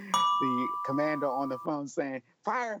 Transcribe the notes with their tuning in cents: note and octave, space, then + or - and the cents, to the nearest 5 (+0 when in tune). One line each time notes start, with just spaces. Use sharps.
B5 +0 D6 +0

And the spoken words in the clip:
the commander on the phone saying, "Fire!